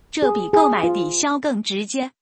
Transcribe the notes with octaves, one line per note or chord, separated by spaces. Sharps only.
G#4
G#4
F4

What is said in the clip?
这比购买抵消更直接。